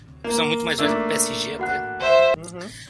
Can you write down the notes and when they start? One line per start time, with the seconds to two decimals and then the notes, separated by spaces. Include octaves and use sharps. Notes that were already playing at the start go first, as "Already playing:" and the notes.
0.24 A#3
0.79 A3 A#3 D4 E6
1.59 F#4 F#5 F#6
2.00 C5 E5